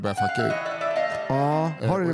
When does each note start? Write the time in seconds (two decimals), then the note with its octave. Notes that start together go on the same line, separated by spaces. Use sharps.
0.06 G5
0.17 F#5
0.29 F5
0.39 E5
0.50 E3 C#5 D#5
0.65 D5 E5
0.71 A2
0.81 D5 E5
0.90 A3
0.96 D#5 F5
1.11 G3
1.32 B2
1.52 C4